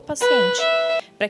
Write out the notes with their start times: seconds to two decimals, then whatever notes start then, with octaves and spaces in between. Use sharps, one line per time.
0.20 B4
0.60 E5